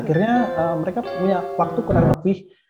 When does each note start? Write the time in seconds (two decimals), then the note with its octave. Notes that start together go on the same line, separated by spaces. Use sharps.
0.14 A6
0.34 F4 C5
1.04 G4 C#5 F5
1.63 E3
1.90 D1 B2 F3 F#3 G#3